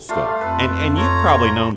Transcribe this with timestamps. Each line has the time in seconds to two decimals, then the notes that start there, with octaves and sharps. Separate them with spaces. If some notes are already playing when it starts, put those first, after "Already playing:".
0.09 G3 A3 F4 F5
0.41 F2 A4 B4
0.97 F4 C#5 A#5